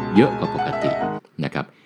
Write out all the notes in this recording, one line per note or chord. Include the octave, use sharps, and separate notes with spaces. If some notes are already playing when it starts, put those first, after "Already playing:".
Already playing: C#2 B2 G#3 A5
G#5
A5
F#5
E5
D#5
E5
D#3 G#3 D#4 F#5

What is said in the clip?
เยอะกว่าปกตินะครับ